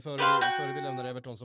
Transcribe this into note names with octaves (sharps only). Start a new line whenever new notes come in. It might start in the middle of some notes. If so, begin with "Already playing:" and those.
G4 B4 C5 F5
F#4 G5